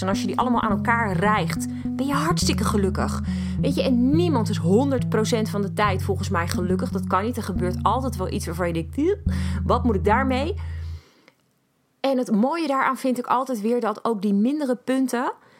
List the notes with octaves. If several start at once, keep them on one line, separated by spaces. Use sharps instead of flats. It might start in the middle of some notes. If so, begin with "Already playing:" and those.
Already playing: G#2
B3
A#3
B3
A#3
F#2 C#3 G#3
E3
F#3
E3
B3
B3
E3
E3
E2 C#3 F#3
G#3
G#3
F#3
E3
F#3
G#2 E3
E3
F#2 C#3
A#3
G#3
F#3
F#3
E2 C#3 A#3
E2 C#3 F#3
F#3
G#3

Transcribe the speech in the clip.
En als je die allemaal aan elkaar rijgt, ben je hartstikke gelukkig. Weet je, en niemand is 100% van de tijd volgens mij gelukkig. Dat kan niet. Er gebeurt altijd wel iets waarvan je denkt: wat moet ik daarmee? En het mooie daaraan vind ik altijd weer dat ook die mindere punten